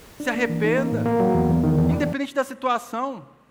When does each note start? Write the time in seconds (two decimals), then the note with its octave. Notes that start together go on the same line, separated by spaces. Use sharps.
0.20 D4
0.34 A#3
0.49 E3
0.64 D#4
0.77 A#3
0.92 A2
1.06 A#3
1.20 F#3
1.35 E2
1.49 E2
1.64 D#3
1.78 E2
1.91 D4